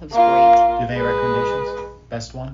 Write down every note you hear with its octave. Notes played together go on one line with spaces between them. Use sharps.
A#3 F4
G#3 B4